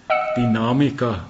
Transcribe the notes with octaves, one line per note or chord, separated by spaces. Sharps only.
D#5 F#5 E6 C#7